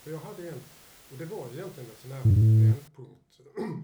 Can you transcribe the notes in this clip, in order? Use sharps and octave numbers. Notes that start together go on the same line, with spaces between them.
A2
G2
G#2
A2